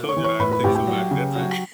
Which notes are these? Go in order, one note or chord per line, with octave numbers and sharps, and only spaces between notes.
C#5 C#6
E3
C#5 C#6
A2 B4 B5
B4 B5
A2 G4 G5
G4 G5
F#3
C#3
F#3